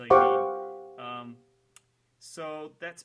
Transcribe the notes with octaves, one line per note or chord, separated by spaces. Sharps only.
G4 C5 F5 F#5 C#6 D6